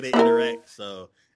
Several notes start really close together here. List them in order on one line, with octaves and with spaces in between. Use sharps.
A#3 E4 A#4